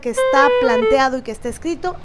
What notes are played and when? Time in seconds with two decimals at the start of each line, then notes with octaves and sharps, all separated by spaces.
0.17 C5
0.36 C5
0.42 B4
0.63 A#4
0.69 B4
0.82 A4